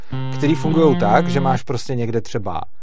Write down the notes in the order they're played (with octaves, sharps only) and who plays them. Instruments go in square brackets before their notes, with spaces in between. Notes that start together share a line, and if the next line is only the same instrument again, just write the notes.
[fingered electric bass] C3
G3
F3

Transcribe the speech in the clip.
Který fungují tak, že máš prostě někde třeba,